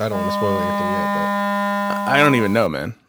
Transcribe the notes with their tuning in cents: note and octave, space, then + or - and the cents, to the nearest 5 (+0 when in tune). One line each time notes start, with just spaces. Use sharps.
G#3 -45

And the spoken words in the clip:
I don't want to spoil anything yet, but I don't even know, man.